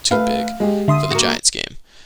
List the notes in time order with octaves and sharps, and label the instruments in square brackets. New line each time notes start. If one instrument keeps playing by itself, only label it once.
[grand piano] A3 B4 [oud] F5
[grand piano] G#3 G4
[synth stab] D3 C6 D#6 [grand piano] E5
[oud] A#3 F#4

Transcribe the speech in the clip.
too big for the Giants game.